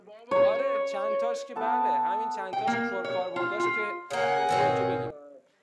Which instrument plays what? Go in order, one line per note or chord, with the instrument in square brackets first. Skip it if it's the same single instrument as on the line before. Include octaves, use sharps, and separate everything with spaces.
[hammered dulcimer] C#5
[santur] B3 A4 A5
[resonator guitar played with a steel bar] G5
A#3
C#5
F4
F4
[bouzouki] C#3 A#3 [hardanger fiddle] F#5 G#5
[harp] G#1 B2 [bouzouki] D#3 C4 C#4